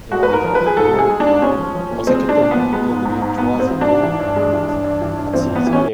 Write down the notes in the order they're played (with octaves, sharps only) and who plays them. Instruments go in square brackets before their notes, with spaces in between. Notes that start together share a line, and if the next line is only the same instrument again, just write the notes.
[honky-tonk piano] G#3 F#4
B4
G#2
A#4
F3
B4
F3
G#4
G#2 A4
G#3
G#4
G#3
D4
G#2
G#3 C#4
F3
F3
A#2
G#3 C4
G#3
D4
A#2
B3
F3
G#3 B3
G#2
G#2
G#2
G#2 B3
G#2
C4
E3
D4
G#2
E3
G2
G#3
E3
G2
G2
E3
G2
E3 C4
E2
B3
E3
C#4